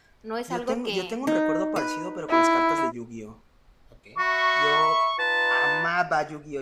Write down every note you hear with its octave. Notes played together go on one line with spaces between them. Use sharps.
D#4
B4
E4
F#4 E5 B5 C#6
D#4 F4 B4 A5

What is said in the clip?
no es algo que... Yo tengo un recuerdo parecido, pero con las cartas de Yu-Gi-Oh! Ok. Yo amaba Yu-Gi-Oh!